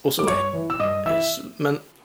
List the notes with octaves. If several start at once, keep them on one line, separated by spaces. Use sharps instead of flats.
D6
G2 C#5 C#6
E3
E6
G2 D#5 D#6
E3 E5 E6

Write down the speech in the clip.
Och så, eh, så- men